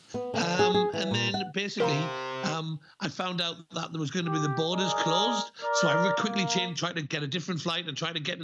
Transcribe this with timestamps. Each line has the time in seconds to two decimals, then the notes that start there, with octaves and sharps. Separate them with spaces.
0.14 B3
0.34 D3
0.59 G#4
0.74 G#4
0.93 E3
1.11 A#2
1.34 F#5
1.80 G4 A#4 C5 F5 A#5
4.25 G4
4.70 G#4 A#4 D5 D#5 G#5
5.62 A#4 D5
6.18 A#3